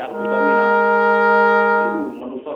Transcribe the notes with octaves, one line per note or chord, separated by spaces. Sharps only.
G#3 A#4